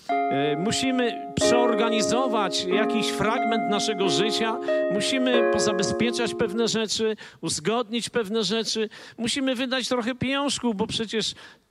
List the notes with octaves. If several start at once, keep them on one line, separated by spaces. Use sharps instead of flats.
C#4 G#4 F5
C#4 F4 G#4 D#5
A#3 C#4 G#4
F5
C#4 F4 G#4
D#5
A#3 F4 G#4 C#5